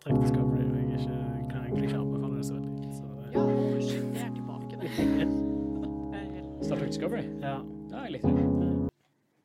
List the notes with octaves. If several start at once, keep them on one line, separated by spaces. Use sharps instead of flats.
C#2 B2 G#3
C#2 C#3 G#3
B2 G#3 C#4 G#4
C#2 C#3 G#3 D#4
D#3 G#3 C#4
F2 C#3 G#3 B3